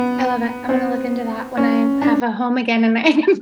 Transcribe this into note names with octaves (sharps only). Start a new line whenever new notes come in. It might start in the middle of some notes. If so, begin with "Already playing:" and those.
Already playing: B3
C4
C#4
D4